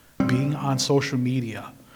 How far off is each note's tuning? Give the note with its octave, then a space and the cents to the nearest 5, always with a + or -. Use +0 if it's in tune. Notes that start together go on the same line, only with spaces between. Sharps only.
G3 +5 C4 +0